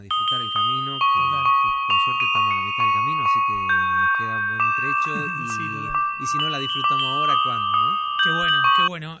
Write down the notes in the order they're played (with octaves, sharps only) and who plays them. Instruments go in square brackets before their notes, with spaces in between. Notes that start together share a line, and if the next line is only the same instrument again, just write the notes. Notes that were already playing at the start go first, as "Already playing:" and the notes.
[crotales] D#6 G7
G7
D#6
C#6
C#6
C#6 F7
D#7
C#6
C#7
C#6 D#7
C#6
G6
C#6
D6 E7
D6
D6
D6
D6 F#7
G7
D6
G7
D#6
D#6
G6 F#7
F#7
C#6